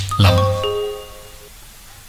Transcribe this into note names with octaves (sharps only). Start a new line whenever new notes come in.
D#6
C5 D#5 G5
C#6
G#4